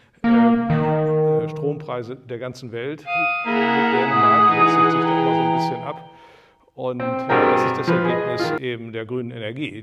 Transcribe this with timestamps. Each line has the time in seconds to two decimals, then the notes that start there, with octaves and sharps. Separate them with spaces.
0.24 A#3
0.70 D#3
3.06 F5 D#6
3.46 A#3 E4 G#4 F#5 A#5
4.11 A2 D#6
4.48 E3 D#4
5.03 G5 A#5
7.00 C4
7.29 G2 B2 C4 G#4 A#4 G5
7.87 F3 B4
8.05 G#4 D#5
8.40 D#3 F4